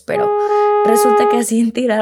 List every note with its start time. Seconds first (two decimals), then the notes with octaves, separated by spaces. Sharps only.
0.14 G#4
0.49 G#4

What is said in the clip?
pero resulta que así,